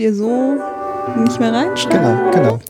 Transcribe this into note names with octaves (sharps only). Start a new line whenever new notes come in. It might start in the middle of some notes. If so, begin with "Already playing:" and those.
A4
D4 B4
C#5
F#4 B4
G4
D4
F#4
B2
B2
D4 B4
B2
A3 B4
G4
D4 C#5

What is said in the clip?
ihr so nicht mehr reinschreiben? Genau, oder genau.